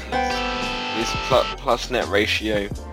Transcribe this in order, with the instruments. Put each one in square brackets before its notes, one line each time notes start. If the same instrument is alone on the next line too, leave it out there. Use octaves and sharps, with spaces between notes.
[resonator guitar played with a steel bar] B3 C5 G5
[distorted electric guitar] G4 A4